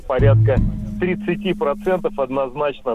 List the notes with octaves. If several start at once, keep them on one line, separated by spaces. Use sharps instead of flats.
A2
G#3